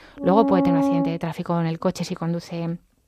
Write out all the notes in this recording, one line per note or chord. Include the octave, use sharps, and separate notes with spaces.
C#4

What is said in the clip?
luego puede tener un accidente de tráfico en el coche si conduce